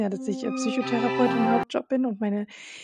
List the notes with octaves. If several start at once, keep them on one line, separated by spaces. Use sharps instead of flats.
C4
C4 D#6
C3 G4 A5 B5 E6
F3 A#3 C4 G5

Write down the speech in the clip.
ja, dass ich äh, Psychotherapeutin im Hauptjob bin und meine